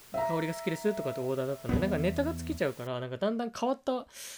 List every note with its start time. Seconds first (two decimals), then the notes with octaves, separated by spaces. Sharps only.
0.14 E5 A#5
1.69 E2 B3